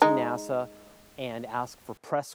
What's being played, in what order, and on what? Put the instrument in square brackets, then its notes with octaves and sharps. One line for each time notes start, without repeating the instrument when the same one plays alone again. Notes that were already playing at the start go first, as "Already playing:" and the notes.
[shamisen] G#3 D#4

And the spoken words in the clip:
to NASA and ask for press